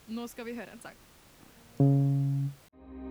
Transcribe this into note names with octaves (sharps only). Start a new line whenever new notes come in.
C#3